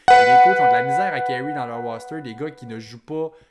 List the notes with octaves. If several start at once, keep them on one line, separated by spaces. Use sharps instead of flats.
B4 F#5